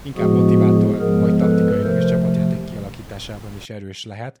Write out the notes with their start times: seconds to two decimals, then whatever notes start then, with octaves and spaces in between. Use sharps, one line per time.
0.16 A2 F3 G#3 B3 F#4 G#4
0.99 G#2 F3 G#3 B3 G#4 A#4
1.41 A4 B4
1.83 C3 F3 A3 A#4 C5